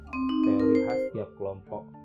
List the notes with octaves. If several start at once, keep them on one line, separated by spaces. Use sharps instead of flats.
C4
D#4
C4
A#4
C5
C5